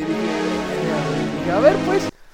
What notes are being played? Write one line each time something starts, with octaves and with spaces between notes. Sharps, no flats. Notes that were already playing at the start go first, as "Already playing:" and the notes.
Already playing: F#3 A3 D#4 G#4
D#3 A3 C#4 F#4
G#2 E3 C4 D#4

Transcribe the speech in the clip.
Y dije, verga, Dije, a ver, pues,